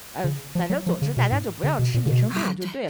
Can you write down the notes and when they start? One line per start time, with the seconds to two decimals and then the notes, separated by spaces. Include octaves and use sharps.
0.24 C#3
0.55 F3
0.70 F#3
0.86 F3
1.02 C#3
1.17 B2
1.32 G#2
1.63 C#3
1.79 B2
1.94 A#2
2.06 C#3
2.10 B2